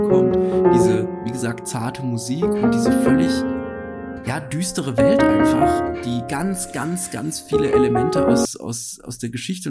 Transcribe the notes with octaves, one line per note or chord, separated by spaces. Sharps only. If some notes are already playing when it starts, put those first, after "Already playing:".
Already playing: G#3
F#3
F#3
F#3
F3
F#3
G#3
A#3
C4
C4
C#4
D#4
D#4
F4
G#4
G#4
F#4
C#4
A#3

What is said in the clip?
kommt, diese, wie gesagt, zarte Musik und diese völlig, ja, düstere Welt einfach, die ganz, ganz, ganz viele Elemente aus, aus, aus der Geschichte